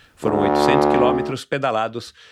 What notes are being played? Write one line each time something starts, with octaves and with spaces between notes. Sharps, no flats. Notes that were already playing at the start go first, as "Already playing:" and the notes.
D2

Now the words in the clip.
Foram 800 quilômetros pedalados